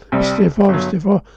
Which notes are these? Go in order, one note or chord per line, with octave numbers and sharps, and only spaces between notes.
C2 C3 G3
G1
F#3